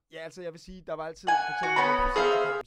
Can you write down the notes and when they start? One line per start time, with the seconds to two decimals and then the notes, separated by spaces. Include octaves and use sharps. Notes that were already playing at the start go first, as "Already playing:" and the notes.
1.27 F#5 G#5
1.63 F#4
1.76 B3 C#5 B5
2.16 G#4 C5 E5 F5